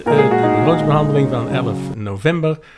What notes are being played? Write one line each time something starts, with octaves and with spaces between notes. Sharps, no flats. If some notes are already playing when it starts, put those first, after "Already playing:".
A#2 G#3 A#4
G#4
F#4
D#4
A#2 G#3
C#4
C#3 F#3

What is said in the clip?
eh, de begrotingsbehandeling van 11 november.